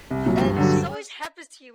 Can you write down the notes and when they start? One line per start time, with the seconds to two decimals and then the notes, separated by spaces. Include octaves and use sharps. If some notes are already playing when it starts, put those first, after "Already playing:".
0.11 C2
0.26 A#2 F#3
0.42 G2
0.56 D3 F#3